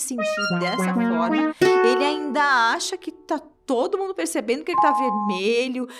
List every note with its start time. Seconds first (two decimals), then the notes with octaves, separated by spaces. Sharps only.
0.18 D#5
0.37 F6
0.50 F3
0.62 C6
0.78 F#3
0.95 A#3
1.29 D#4
1.62 F#4 A4
4.74 G#5 C6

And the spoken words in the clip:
sentir dessa forma, ele ainda acha que está todo mundo percebendo que ele está vermelho,